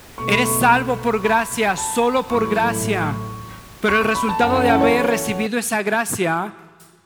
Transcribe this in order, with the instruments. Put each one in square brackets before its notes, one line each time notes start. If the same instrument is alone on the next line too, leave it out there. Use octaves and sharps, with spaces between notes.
[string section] B1 B2 A3 [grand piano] C#6
[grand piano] B5
C#6
B5
A5
[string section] A1 A2 F#3 A3 E4 [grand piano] C#6
[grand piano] C#6
C#6
B5
A5
[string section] F#2 E3 C#4 E4 A4 [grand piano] F#5
[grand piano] F#5
F#5
C#5